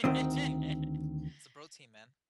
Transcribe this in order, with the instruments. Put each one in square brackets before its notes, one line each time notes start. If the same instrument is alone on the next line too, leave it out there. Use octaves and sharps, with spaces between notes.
[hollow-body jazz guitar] D2 D#3 C4